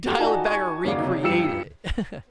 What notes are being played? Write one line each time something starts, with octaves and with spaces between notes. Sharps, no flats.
F#4 G4 A4
D#4 F4 F#4 D5 G#5 A5
G#5 C#6 G#6
D#2 C#3 F#3 D5 F5 D6
C3 D#4
G2 F3 G4 E6 C#7 E7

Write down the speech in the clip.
dial it back or recreate it.